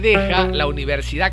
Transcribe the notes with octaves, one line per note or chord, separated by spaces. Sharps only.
G3
F#3